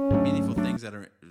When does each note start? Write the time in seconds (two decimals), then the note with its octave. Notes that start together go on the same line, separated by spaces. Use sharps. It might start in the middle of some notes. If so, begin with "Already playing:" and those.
Already playing: C#4
0.11 G#2 F#3 A3 D4
0.56 F#3 A3 D4